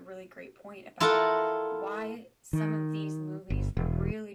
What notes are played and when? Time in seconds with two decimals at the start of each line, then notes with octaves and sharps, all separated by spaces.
1.00 E4 F4 A4 A#4 F#5
2.53 D#3
3.50 G1
3.77 E1